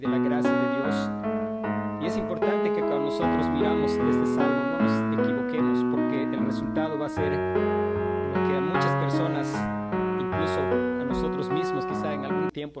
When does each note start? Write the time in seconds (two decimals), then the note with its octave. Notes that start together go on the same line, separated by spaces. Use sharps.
0.05 B2
0.45 C#4
0.84 G#2
1.23 A3
1.64 G#2
2.03 A3
2.42 G#3
2.82 E4
3.22 E2
3.60 G#3
4.00 B2
4.40 C#4
4.80 A2
5.18 B3
5.58 B2
5.97 D#4
6.38 A2
6.76 D#4
7.17 F#2
7.55 G#3
7.95 F#2
8.35 F#3
8.74 C#3
9.13 D#4
9.54 G#2
9.92 F#3
10.32 F#2
10.71 B3
11.10 F#3
11.50 F#4
11.90 G#2
12.30 F#3